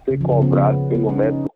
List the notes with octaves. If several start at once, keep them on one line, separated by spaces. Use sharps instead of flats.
C#3
F3
C#3
B3
B3
B3
C#4
D#4